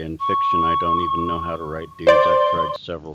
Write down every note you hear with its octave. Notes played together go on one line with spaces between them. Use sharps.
C#6
C5 D5 C6